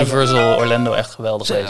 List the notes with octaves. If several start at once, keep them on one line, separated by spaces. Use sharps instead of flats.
E4
E5 F5 D6 D#6
C#5 F5 C6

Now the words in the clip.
Universal Orlando echt geweldig bezig.